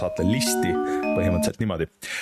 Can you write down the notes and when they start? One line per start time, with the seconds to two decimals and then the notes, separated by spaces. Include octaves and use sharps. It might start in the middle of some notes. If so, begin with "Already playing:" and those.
Already playing: D#5
0.18 A#3
0.47 F#4 F#5
0.75 D4
1.03 A3 D#5
1.32 A3